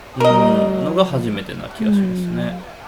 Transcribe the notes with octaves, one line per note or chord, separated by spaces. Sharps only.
A#4 D#5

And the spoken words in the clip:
うんのが初めてな気がしますね、なる